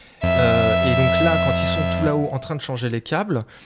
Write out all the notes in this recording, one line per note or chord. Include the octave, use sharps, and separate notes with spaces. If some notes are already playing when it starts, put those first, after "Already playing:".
F2 E5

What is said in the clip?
Euh, et donc là, quand ils sont tout là-haut en train de changer les câbles,